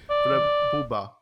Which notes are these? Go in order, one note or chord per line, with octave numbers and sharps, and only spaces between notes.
D5